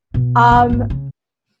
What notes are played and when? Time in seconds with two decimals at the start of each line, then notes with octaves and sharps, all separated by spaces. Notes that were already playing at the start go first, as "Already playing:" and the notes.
0.14 B2 B3
0.51 G1 C#3
0.70 G#1 A#3
0.90 C#3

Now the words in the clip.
Um,